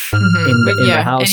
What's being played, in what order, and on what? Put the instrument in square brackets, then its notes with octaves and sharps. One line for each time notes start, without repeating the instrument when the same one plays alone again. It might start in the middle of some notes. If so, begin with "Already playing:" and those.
[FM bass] G#2 [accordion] F6